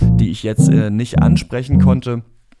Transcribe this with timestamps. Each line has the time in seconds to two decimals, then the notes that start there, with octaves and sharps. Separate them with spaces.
0.01 C2 A#2 F3
0.58 C3 D#3 F#3 C4
1.15 D#2 D#3 F#3 A#3
1.72 F2 C#3 F#3